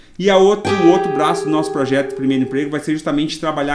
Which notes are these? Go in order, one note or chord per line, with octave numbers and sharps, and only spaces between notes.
G4 G#4 G5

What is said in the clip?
e a outro, o outro braço do nosso projeto Primeiro Emprego vai ser justamente trabalhar